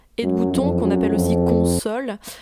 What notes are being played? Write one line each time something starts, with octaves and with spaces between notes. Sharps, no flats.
F#2
F2
F#2
F2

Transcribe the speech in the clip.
et de boutons qu'on appelle aussi console,